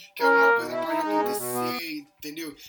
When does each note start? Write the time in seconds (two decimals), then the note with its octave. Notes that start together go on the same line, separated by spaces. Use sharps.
0.21 C#4 A#4
0.39 A#3
0.55 B2
0.72 E4
0.88 D#4
1.04 G#3
1.20 B2
1.37 B2
1.54 B3